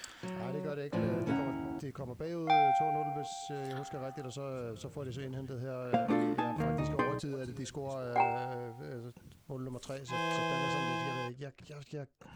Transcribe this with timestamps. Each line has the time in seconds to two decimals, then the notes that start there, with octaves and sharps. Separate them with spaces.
0.23 F#3
0.93 A2 E3 F3 D5
1.26 D#2 C#4 E4 C#5 F#5 A#5
2.47 F5 G5
5.94 A#3 C5 F5
6.08 A3 B3 D4 F4 A4
6.38 A#3 D#4 G#5 A5
6.56 D#2 D#3 A#3
6.78 D2 D#4
6.99 B1 D#4 G#4 D5 G5 C6
8.16 F#5 G5 A#5
10.10 E3 C5 G#5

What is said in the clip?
Nej, det gør det ikke. Øh, det kommer, det kommer bagud 2-0, øh, hvis øh, jeg husker rigtigt, og så, så får de så indhentet her i ja, faktisk i overtid, at de scorer øh, mål nummer 3, så, så den er sådan lidt, jeg ved ikke, jeg, jeg, jeg,